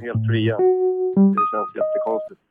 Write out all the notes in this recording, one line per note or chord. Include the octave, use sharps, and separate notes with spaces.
A2
F#4
G3
D#6
D#5